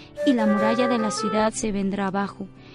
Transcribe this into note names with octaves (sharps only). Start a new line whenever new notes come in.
D5
C#5
G4
C#5
G4 C#5
G#4 C5
A4 A#4